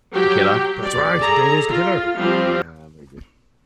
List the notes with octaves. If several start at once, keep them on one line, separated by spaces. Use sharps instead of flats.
F#3 G4 G5
D5
G#4 A4 A#5
F4
F3 G3 C4 F4 G4